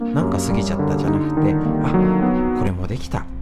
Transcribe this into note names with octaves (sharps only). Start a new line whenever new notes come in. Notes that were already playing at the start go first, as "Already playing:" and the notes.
Already playing: A#3
F#2
G3
D3
D#4
D#3
A#3
F#3
B3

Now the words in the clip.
なんか過ぎちゃったじゃなくてあこれもできた。